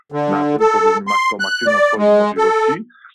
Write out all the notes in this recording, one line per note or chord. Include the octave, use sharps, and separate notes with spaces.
D3
A4
C6
F#6
D5
G#3
A4